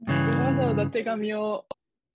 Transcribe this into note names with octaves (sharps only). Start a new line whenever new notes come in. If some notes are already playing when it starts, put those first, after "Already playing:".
G2 C#3 E3